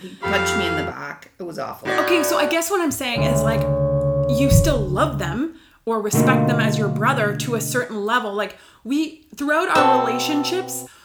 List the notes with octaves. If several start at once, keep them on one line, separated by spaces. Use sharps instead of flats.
F2 G4 A4 F5 B5
A2 F#4 D5
D2 C#3 C#5
B2 D3 A3 A#3 D#4 F4
B2 C4 A4 E6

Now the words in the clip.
He punched me in the back. It was awful. Okay, so I guess what I'm saying is like you still love them or respect them as your brother to a certain level. Like we throughout our relationships,